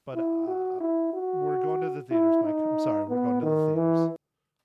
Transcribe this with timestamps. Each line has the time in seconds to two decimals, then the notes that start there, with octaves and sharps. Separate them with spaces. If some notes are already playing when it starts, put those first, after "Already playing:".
0.15 E4
0.47 F#4
0.80 E4
1.13 F#4
2.11 E4
2.44 D#4
3.10 B3
3.42 D#3
3.75 E3